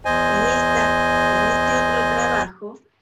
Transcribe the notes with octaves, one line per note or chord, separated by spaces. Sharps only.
E2 C5 D#5 G#5